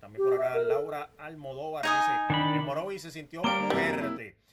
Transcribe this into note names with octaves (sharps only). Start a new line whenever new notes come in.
G4
E5
A#4
A4
D#4 G#5 D#6
D#3 D4 B5
G3 A#3 C4 F5 A#5 D6 D7 G7
F#2 C3 G3
E4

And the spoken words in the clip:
También por acá Laura Almodóvar dice en Morovi se sintió fuerte.